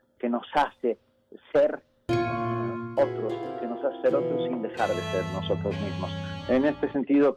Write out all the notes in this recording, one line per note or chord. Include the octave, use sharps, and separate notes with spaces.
A#2 F4 G#5 C#6
E4 F#4 G#4 B4
E4 F4 G4
C4 A#4
B2 E3 F3
E2 G2 A3 E5
C#4
A#1 D4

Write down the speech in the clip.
que nos hace ser ah, otros, que nos hace ser otros sin dejar de ser nosotros mismos. En este sentido